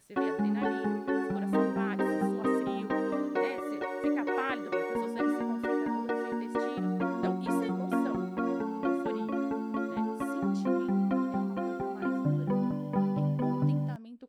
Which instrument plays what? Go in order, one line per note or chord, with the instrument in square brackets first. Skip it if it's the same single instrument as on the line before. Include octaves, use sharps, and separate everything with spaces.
[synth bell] C#4 F#4 A4
G#3
C#4 F#4 A4
G#3
C#4 F#4 A4
G3
C4 D#4 G4 A#4
G3
C4 D#4 G4 A#4
G3
C4 D#4 G4 A#4
G3
C4 D#4 G4 A#4
D4
F#4 A#4 C#5
D4
F#4 A#4 C#5
D4
F#4 A#4 C#5
D4
F#4 A#4 C#5
A#3
D4 F#4 A#4
A#3
D4 F#4 A#4
A#3
D4 F#4 A#4
A#3
D4 F#4 A#4
F#3
A#3 C#4 F4
F#3
A#3 C#4 F4
F#3
A#3 C#4 F4
F#3
A#3 C#4 F4
A3
C#4 F4
A3
C#4 F4
A3
C#4 F4
A3
C#4 F4
G3
C4 F4
G3
C4 F4
G3
C4 F4
G3
C4 F4
D3
G3 B3
D3
G3 B3
D3
G3 B3
D3